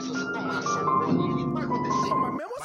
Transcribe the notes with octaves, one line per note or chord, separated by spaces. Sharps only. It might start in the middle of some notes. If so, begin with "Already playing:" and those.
Already playing: D6 E6
F6
F6
E6
D6
C6
D2 C3 F3 B3
B5
C6
C6